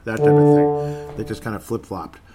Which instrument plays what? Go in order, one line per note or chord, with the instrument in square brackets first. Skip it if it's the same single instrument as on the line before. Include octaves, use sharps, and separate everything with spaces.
[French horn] D3